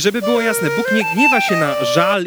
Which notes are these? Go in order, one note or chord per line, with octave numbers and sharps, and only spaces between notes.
D5
A#4
C5
A5
A5
G5
D#5
D5